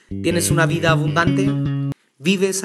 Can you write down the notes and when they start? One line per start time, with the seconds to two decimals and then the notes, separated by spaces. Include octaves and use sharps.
0.11 G2
0.30 G2
0.50 D3
0.69 G2
0.88 D3
1.07 G2
1.27 C#3 C#4
1.46 C#3
1.65 C#3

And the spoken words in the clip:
¿tienes una vida abundante? ¿Vives